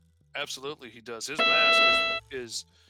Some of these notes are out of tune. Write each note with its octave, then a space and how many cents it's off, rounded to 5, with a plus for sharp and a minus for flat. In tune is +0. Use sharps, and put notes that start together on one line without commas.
E5 +10